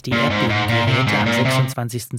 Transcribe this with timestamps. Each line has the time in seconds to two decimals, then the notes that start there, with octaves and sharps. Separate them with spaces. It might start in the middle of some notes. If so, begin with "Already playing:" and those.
0.12 A#2
0.30 G#2
0.49 G#2
0.69 A#2
0.87 C3
1.07 G#2
1.26 A#2
1.45 C3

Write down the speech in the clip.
die Erdbebengeräte am 26.